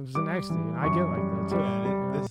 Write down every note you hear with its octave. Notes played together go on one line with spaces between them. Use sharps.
G3 D6
E3
F#2 C#6
G3
G3
G3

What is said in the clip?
it was next to you, and I get like that too. man, it, you know? this